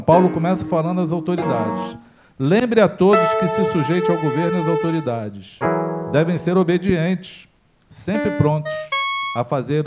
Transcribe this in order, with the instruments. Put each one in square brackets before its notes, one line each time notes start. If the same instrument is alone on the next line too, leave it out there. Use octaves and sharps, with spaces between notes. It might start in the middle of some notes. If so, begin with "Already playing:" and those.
[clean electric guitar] D#3 [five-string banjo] C4 G#4 C5
[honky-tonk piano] E3 A#3 [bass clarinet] F#3 [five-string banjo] F5
[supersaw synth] A4 [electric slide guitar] E5
[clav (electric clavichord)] E3 F#3 E4 G#4 A#4 C#5
[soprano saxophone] D4
D#5
C#6